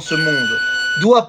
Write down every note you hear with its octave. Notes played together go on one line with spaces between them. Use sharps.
F#6